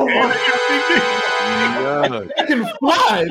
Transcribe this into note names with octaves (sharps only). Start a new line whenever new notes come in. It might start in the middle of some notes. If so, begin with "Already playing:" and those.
G#4 A4 B4 F#5 G5 C6